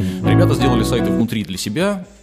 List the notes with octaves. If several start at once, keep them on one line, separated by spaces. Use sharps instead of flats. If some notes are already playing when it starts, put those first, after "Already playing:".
Already playing: F#2
A1 A2 E3 C#4 F#4
B1 B2 E3 C#4 F#4
F#3 B3 E4